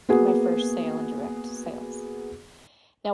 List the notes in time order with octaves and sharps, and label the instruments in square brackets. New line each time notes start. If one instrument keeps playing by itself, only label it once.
[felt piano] A#3 B3 F#4 G#4